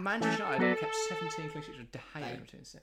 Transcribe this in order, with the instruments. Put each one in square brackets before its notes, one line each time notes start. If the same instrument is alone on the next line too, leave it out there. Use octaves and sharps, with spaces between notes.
[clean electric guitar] E3 A3 C#4 [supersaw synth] A4
[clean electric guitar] F#3 B3 F#4 B4 D5 [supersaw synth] A4